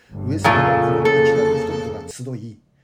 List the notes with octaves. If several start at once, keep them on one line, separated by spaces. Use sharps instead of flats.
G1 D2 G2
F2 A#2 C#3 F3 A3 A#3
A4